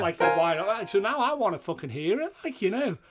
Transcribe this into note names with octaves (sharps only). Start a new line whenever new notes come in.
A#4 C5 F5 G#5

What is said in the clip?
like why not? So now I want to fucking hear it like you know.